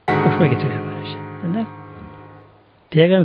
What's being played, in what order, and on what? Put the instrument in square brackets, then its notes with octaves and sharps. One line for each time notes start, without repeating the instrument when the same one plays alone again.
[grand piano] G#2 D3 D#3 F#4 F#5 B6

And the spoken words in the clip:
hoşuma getiriyor böylece. Dediler. Peygamber